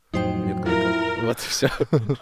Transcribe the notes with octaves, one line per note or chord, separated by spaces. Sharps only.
F2 A2 F#3 D#4 C5 G5
E4 F4 A#4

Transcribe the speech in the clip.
Нет кадыка. Вот и все.